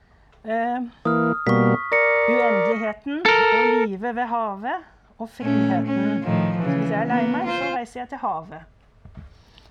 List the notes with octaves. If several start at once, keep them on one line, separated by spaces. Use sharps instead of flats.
E3 A#3 D#6 F6
B2 G3 A#3 C#6 B6
A#4 D5 A#6 C#7
A4 A#4
A#2 A3 C#4
C#4
A2 D#3 F3
C#3 E3
A#3 B3
F4 C5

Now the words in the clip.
Uh, uendeligheten og livet ved havet og friheten. Så hvis jeg er lei meg, så reiser jeg til havet.